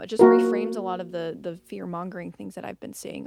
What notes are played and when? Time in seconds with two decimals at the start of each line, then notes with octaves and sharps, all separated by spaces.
0.19 A#3 F#4 A#4